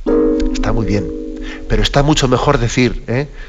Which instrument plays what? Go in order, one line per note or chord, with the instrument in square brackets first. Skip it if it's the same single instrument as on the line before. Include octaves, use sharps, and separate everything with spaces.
[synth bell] B3 C4 D#4 G#4 A#4 C#5